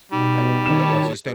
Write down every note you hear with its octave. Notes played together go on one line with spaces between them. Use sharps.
B2 G3 D#4
D#3 C#5 A5 E7